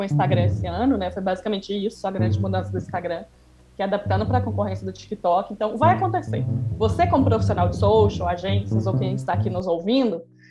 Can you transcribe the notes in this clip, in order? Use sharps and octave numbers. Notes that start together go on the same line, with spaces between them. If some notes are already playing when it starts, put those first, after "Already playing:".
D3
C3
A2
G2
E2
A2
G2
G2
E2
G2
A2
A2
C3
A2
E2
G2
E2
G2
E2
G2
E2
G2
E2
G2
E2
G2
E2
G2
E2
G2
A2
C3
G2
A2